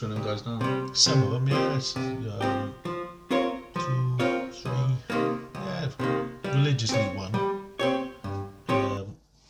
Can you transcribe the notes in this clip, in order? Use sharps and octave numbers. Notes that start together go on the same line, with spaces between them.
C2
C3 G3
C3
F3 C4 G4
C3
F3 C4 G4
F3
C4 F4 A#4 C#5
F3
C4 F4 A#4 C#5
C#2
C3 D#3 A#3
C#2
C3 D#3 A#3
G3
C4 G4 C#5
G3
C4 G4 C#5
G2
F3 C4 G4 C#5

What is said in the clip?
with them guys now. some of them, yeah, um, two, three, yeah, religiously one. Um,